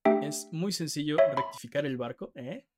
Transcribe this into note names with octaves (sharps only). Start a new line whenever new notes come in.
A3 D4 G4 E5 G5
C#5 E5
B5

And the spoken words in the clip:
es muy sencillo rectificar el barco, ¿eh?